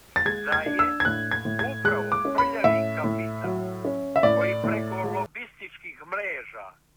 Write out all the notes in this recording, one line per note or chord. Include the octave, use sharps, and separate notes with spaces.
A6
G#3 G#6
G#6
D4
E6
G#6
A2 F#6
G#6
A2
G#6
G#3 F#6
D6
C#4
B5
A2 E5
A2
F#3
C#4
E5
A2 D5
A2
G#3